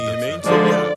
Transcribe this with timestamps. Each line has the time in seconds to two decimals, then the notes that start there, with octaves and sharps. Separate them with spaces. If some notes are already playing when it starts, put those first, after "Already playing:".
Already playing: D#5
0.43 D3 F3 G#3 D#4 D5